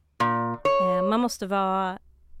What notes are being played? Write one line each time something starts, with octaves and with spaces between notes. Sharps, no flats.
A#2
C#5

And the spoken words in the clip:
Eh, man måste vara